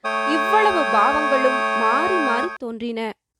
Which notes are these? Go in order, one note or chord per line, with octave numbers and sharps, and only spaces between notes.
A3 C#5 G5 D#6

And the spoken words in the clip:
இவ்வளவு பாவங்களும் மாறி மாறி தோன்றின.